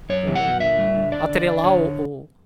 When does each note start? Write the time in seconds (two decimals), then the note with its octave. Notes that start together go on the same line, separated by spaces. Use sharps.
0.09 F#2 C#5
0.27 E3
0.35 F#5
0.44 F#2
0.60 D3 E5
0.78 G3
0.95 D3
1.12 D4 D5
1.29 D3
1.38 D5
1.47 D4
1.64 D3 C#5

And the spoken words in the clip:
o atrelar o, o,